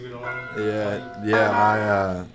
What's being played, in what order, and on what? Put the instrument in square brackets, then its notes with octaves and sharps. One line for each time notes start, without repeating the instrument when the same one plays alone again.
[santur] B4 E5 F5
[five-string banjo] A#3 F5 [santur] F#5 G#5
[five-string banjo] C#4 [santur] F#4 A#4